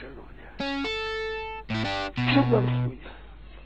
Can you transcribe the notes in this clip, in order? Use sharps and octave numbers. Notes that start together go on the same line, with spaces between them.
C#4
A4
A2 E4
D4 G4
B2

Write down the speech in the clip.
शरण हो जाए। सब हो जाए।